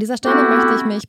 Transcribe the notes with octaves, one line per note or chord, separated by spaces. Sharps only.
A3 B3 C4 E4 F#4 G4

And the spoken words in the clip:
dieser Stelle möchte ich mich